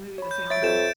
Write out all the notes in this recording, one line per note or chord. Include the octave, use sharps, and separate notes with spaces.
C#5 B5
G6
C#5 E5 A6 D7
F2 G6 E7